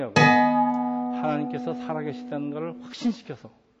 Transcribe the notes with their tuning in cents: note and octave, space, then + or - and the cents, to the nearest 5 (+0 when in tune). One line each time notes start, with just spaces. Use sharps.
B3 +0 D#5 +0 G#5 +30